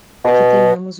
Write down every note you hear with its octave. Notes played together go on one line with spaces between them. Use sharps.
B2